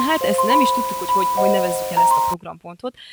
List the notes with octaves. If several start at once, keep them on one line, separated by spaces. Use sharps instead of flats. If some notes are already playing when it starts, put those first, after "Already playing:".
Already playing: C6
C5 F5
C6
B5
B5
C5 D#5 F#5
A#5
C6